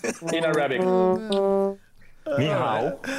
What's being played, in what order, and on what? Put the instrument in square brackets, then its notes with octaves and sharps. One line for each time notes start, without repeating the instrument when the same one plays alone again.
[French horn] E3
F#3
G3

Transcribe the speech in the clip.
in Arabic. Ni hao.